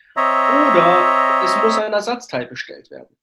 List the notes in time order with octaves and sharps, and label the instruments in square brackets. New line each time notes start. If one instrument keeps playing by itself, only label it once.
[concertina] C4 C#5 D#5 E5 A#5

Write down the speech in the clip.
Oder es muss ein Ersatzteil bestellt werden.